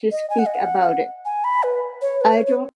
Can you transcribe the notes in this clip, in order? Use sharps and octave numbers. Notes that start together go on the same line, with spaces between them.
D#5
G#5
F#5
D#5
F#5
G#5
B5
B4
C#5
B4
C#5
C#5